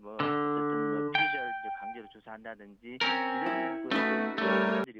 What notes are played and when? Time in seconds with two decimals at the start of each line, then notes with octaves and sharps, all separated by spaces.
0.20 D3
1.15 G5
3.01 C4 C#4 A#4
3.46 E4
3.91 A3 C#4 D#4 F#4 B4
4.38 G3 A3 A#4 C#5